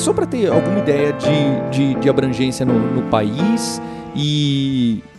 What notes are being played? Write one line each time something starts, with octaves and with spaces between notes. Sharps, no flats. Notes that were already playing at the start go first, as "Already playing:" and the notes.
Already playing: A2 F3 A3 C5
A#2 A3 C4 D5
D5
C5
C3 E3 A3 D5
E3 A3 C4
D3 F3 A3 C4
E3 A#3